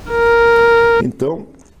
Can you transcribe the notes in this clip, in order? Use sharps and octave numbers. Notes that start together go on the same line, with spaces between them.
A#4